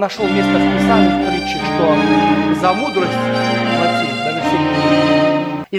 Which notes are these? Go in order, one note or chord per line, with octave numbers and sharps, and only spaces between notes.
C2 C3 G3 D4 F5
F5
G5
F2 D3 G#3 D#4
G#5
G5
A#2 G#3 C4
G5
F5
F2 D3 F3 C4 D#4
D#5